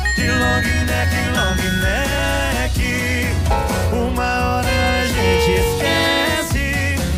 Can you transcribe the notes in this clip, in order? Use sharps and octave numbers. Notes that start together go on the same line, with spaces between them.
A#6
G#6
F#6
F#4 A4 A#4 C5 C#5 E5 G#5
C5
A4 A#4
E4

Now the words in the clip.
De long neck, long neck. Uma hora a gente esquece.